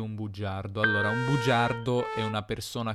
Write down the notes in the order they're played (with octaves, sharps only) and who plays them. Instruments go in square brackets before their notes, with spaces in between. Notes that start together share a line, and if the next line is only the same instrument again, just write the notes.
[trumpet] A#4 [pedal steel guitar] G6
[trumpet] A4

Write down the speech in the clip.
un bugiardo? Allora, un bugiardo è una persona